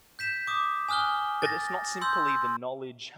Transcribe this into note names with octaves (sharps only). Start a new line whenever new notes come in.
G6 B6 E7
D6 D#6
G#5 D#6 F6 F#6 G7
A6 A#6
C6 E6 G6